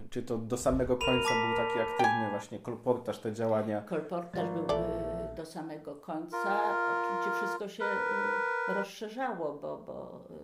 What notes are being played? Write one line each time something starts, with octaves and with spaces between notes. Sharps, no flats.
A#4 B5 D#7 F7
A5 D6 B6
G5 G#5
G#1 F3 G3 F4 A6
A#1 E3 A3 A4 D5
F4 A#4
A#4 B4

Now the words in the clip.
Czy to do samego końca był taki aktywny właśnie kolportaż, te działania? Kolportaż był y, do samego końca. Oczywiście wszystko się y, rozszerzało, bo, bo